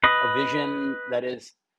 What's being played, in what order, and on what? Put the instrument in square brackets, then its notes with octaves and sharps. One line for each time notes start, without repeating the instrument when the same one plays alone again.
[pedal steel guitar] B4 D#5